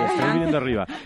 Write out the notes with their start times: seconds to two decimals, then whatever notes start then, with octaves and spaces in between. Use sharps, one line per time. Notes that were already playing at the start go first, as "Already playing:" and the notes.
Already playing: G#4
0.22 E4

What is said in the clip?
estamos viniendo arriba.